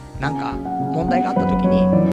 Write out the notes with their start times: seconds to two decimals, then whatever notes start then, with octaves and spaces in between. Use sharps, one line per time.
0.23 C#3 G#5
0.51 F#3
0.65 F#5
0.80 C#3
1.08 B3 F#5
1.36 F#2 B4
1.64 F#2 C#5
1.93 E3 D5